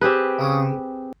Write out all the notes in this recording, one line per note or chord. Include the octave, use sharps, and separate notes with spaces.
C4 G4 G#4 B4